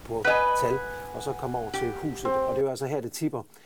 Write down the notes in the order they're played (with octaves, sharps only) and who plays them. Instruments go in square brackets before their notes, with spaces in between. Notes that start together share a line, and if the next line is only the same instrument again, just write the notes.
[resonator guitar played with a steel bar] B4 D#5 [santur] F#5 G#5
[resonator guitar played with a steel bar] G4
[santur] C4